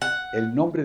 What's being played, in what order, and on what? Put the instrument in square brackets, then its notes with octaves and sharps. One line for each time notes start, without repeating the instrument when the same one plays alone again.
[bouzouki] F#5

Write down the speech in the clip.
el nombre